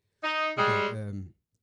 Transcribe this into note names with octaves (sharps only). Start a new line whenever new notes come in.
D#4
G3 G#3